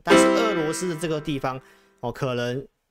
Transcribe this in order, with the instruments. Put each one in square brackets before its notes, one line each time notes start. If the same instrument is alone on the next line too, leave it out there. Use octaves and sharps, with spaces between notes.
[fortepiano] G3 C4 E4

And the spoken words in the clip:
但是俄罗斯的这个地方哦，可能